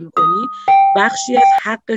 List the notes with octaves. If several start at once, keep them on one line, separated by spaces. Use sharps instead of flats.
D#6
G5
G5